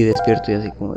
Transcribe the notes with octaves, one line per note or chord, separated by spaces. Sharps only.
B4 F5 G5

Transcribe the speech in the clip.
despierto y así como